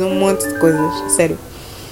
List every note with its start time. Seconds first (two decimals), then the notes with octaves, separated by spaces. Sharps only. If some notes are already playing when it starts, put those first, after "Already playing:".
Already playing: C#5
0.11 D4
0.28 A4
0.44 D4 A6
0.55 G6
0.61 D4
0.67 F#6
0.74 A5
0.78 D5 B5
0.96 G4